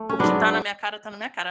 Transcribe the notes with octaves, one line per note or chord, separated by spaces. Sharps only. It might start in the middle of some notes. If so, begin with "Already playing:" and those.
Already playing: A3
C#4
G#2 F#3 B3 D4